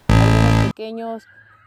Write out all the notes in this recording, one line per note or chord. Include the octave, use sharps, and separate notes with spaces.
A1